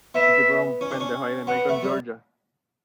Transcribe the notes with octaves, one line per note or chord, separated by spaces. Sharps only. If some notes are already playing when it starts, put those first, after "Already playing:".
B3 E5
C#4
D4
C#4
B3 F#5
A3
G3